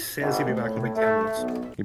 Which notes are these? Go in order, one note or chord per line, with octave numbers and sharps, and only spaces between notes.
G#1
A2
A3
B1